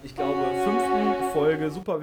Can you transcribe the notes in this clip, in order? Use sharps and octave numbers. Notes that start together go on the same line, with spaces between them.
C#4 F#4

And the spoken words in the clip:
ich glaube, fünften Folge Super